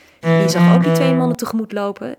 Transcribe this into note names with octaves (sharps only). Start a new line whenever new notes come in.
E3
F3
E3